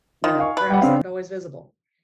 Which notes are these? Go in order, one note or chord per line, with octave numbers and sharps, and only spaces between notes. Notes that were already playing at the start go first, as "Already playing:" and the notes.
D#3 F4
F5 G#5 C#6
B4
G3 F#5 G5
C#3 C4 D4 F5